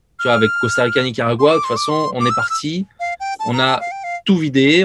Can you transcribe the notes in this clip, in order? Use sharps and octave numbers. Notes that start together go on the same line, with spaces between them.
F6
C6
D6
C6
D6
C6
D6
E6
F6
E6
F5
G5
A5
A#5
A5
F5
G5
F5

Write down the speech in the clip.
Tu vois, avec Costa Rica, Nicaragua, de toute façon, on est parti. On a tout vidé.